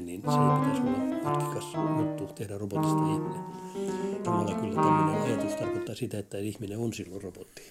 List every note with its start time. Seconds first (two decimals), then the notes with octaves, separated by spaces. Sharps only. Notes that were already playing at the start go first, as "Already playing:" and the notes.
0.24 D3 B3
0.37 B3
0.49 C4
0.62 C#4
0.75 B3
0.86 C4
0.99 D#4
1.12 E4
1.24 D3 F4
1.74 D#3 E4
1.86 D#4
2.00 D4
2.74 D#3 G#3
2.87 G3
3.00 F#3
3.13 F3
3.25 F#3
3.50 F#3
3.75 G3
3.88 F#3
4.00 G3
4.13 G#3
4.25 F3 A3
4.50 A3
4.76 D#3 G3
4.87 F#3
5.13 G#3
5.25 C#4
5.38 D#4
5.51 D#4
5.63 F4